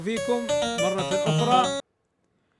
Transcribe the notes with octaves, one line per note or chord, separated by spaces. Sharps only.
C#5
D4
A#3
D5
C#3
D4
D#3
G#3
F#3
C#4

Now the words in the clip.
فيكم مرة أخرى.